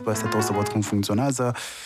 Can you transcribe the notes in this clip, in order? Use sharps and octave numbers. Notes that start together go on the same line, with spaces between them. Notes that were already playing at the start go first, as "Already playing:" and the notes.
Already playing: B3
A2
F4
G#3 F#4
G#4